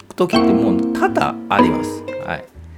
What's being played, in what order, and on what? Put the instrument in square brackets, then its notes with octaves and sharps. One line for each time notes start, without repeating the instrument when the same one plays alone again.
[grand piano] A#3 [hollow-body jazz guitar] C4 E4 F#5 [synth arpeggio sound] E5 G5 C#6
[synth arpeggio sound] B3 [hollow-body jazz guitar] D#4 G#4 A#4
[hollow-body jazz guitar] C5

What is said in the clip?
時ってもう多々あります。はい、